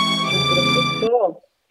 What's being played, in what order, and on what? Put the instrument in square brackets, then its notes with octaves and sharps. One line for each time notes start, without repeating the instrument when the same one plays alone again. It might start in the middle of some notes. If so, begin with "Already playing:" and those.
Already playing: [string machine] E3 G#3 C4 E4 G4 [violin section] C#6
[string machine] E2 C#3 E3 G#3 B3 [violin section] D6